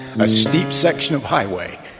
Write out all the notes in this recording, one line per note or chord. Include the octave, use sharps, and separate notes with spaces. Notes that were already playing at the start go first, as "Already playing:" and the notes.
Already playing: C3
A2
C#3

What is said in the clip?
a steep section of highway,